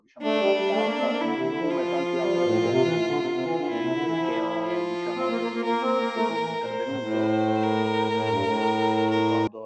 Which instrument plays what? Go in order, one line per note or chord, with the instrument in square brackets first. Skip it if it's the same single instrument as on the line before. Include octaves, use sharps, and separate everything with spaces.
[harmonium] A3 [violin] D4
[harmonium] G3
G3
A3
A#3
C4
A#3
[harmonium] D3 [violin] E4
[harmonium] C3
E3
D3
F3
[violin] F4
[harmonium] G3
F3
A2
A#2
C3
E3
D3
C3
C3
E3
D3
[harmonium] A#2 [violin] E4
[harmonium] C3
D3
E3
F3
[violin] F4
[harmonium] C4
A#3
A#3
A#3
[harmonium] A#3 [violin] A#4
[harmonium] C4
A#3
A3
E3
E3
[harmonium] A#2 [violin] C5
[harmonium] A2
A2
[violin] A#4
[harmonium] A2
G2
A2
[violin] A#4